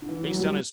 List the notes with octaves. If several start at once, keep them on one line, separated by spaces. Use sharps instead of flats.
D3
E3
F#3
F#3
G3